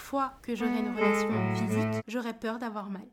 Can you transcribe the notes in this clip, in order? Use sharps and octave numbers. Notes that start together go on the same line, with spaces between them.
B3
G#3 A4
A2 F#3
A2 A3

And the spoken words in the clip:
fois que j'aurai une relation physique, j'aurai peur d'avoir mal.